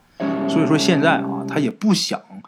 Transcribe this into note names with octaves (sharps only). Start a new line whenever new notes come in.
C2 G#3 C#4 G4 C#5 E5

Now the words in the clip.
所以说现在啊，他也不想